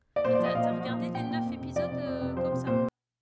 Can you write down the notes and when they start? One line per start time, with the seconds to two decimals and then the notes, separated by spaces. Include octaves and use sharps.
0.16 D5
0.25 A#2 C5
0.35 D5
0.39 F3
0.44 D#5
0.55 A#2 F5
0.70 F3
0.86 A#2
1.00 F3
1.15 A#2 G5
1.31 A#2
1.46 F2
1.60 C3
1.76 F3 D5
1.92 C3
2.06 F2
2.21 C3
2.37 F3 C5
2.52 C3
2.67 A#2 C5